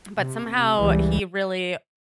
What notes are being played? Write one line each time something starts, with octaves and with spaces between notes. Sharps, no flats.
C3
C#2 E3 G3 G#3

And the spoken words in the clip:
but somehow he really